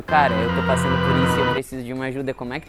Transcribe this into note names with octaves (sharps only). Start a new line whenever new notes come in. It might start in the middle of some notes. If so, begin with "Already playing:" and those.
F2 C5
F2 B4
F2 A#4
C3 B4
F2
D#3
B2